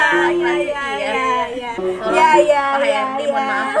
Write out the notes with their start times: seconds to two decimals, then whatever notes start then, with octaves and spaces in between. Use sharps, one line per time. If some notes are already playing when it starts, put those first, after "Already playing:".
0.12 F3
1.78 F#3
2.06 F#3
2.33 F3